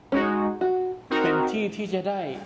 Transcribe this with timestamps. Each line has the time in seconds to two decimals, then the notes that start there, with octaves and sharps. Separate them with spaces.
0.12 G#3 C#4 D#4 F#4
0.61 F#4
1.10 C4 D#4 F#4 A#4